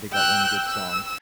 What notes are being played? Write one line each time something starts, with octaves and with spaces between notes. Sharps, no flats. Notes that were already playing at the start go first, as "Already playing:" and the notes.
G5 E6 F#6
E6